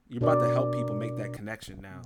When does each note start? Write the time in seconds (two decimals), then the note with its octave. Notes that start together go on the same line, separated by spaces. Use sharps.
0.21 B2 D4 A#4 D5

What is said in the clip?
You're about to help people make that connection now.